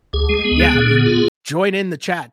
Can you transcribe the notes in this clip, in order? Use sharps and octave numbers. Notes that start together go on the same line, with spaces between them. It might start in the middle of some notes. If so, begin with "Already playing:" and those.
D2 G#4
G#3
B3
D3
A#2
B3
F4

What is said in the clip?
Yeah i mean join in the chat.